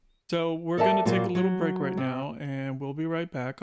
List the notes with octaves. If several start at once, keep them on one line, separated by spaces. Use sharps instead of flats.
A4 A#4 D5 E5 A5
A#2 F#3 G3 A#3
F#3
C3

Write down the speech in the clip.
So we're going to take a little break right now, and we'll be right back.